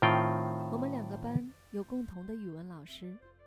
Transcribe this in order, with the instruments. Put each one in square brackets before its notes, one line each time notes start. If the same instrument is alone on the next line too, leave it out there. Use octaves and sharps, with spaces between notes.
[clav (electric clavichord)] A2 D#3 C4 F4 G5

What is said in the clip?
我们两个班有共同的语文老师，